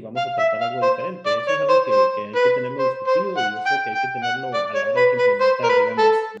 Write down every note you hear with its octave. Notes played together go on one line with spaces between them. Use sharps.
F5
E5
F5
C5
D5
C#5
C5
C5
B4
C5
C5
F#5
G5
G5
F#5
D5
C#5
B4
B4
C5
A#4
B4
A4